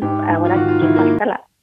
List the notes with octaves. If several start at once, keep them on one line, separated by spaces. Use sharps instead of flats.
G#2 G4
G#2
F4
D#3 F#4
F4
D#3 E4
A#3